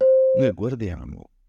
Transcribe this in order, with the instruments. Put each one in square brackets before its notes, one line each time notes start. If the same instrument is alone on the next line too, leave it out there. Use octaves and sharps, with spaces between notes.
[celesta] C5